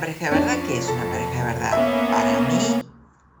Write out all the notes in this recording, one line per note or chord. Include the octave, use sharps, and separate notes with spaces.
F2 C#4 D4
A4
A#3 B3 C#4 E5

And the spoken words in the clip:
pareja de verdad, ¿qué es una pareja de verdad? Para mí,